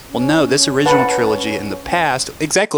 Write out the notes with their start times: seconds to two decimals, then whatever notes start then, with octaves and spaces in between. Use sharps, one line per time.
0.09 C#4
0.86 B4 F#5 A5